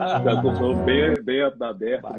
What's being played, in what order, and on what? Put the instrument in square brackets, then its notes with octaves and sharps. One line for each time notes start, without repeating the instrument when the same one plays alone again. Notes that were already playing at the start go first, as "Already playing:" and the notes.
Already playing: [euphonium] F#3
[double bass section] B2
F#2
[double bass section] E2 [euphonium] F#3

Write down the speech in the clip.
Tá com o bem, bem aberto Bacana.